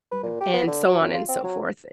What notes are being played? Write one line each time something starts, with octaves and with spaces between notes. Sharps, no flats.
B4
A#2
G4
B3
D3
F#3
F#2
F4
C4
F#3